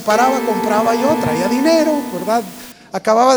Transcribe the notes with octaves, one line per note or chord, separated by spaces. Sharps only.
A#3 B3 G4 A4 A5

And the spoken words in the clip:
paraba, compraba yo, traía dinero, ¿verdad? Acababa